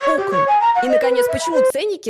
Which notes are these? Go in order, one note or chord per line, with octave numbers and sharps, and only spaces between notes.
C#5
G4
C#5
G#5
A#5
F#5
D#5
B4
B4
E5
B5
C5